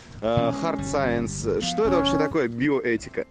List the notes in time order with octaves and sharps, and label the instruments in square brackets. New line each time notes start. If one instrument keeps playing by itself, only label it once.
[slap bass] B2 E3 [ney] C#4
[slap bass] G#3
G1 G3
[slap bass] F3 B3 [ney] F5
[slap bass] E1 D2 [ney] C#4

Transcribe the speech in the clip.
hard science. Что это вообще такое биоэтика?